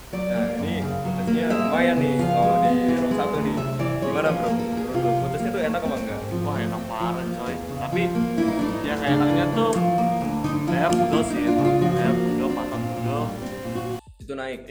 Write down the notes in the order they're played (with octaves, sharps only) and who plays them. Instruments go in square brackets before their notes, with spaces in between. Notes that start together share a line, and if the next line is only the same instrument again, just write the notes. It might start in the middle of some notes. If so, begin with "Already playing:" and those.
[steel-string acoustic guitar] F#3 D5
A#3
F#2
C#3
F#3
A#3
G#3 E5
B3
C#3
F3 F5
G#3
B3
E3
G#3
D2
C3 E5
E3 D5
G#3 C#5
F3 B4
A#4
A#3
A4
E2
G#4
C3 F4
F3
A#3
A3
C4
G#2
F3
A3
C4
F3
A#3
E2
C#3
F3
A#3
E3 E4
D#4
A3 D4
D#4
D2
C#3 D4
E3
A3
F3
A#3
D2
D3 D#4
F3 E4
A#3 F4
A#3 E4
D#4
D4
F4
C#3
F4
F3 F#4
A#3
D4
C4
A#2
A#2
G3
C4
A#2
F#4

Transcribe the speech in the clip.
Nah ini footage-nya lumayan nih kalau di row 1 nih. Gimana bro? Menurut lo footage-nya tuh enak apa enggak gitu? Wah enak parah coy. Tapi yang gak enaknya tuh leher pegel sih emang. Leher pegel, pantat pegel. Itu naik.